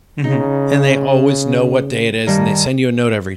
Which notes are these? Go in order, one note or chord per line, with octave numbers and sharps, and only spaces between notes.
C#3 D#4
G2 D#3